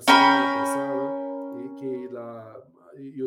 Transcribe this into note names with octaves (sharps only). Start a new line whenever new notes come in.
C#4 A#4 G5 B5